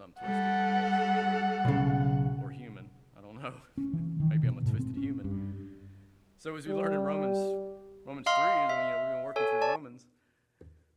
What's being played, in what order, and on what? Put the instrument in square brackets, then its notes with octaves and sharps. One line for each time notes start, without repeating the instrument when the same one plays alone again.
[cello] G3 A4 [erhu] F#5
[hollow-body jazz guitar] B1 C#3
[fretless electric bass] C#4
E3
D#3
B2
G#2
C4
C#4
G2
[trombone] G3
[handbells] D#5 F5 C6 F6
E5
A4 C#5 G#5
D5 A5